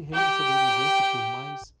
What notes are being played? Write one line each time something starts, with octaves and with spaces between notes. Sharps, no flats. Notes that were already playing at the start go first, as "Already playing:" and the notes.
G4 G5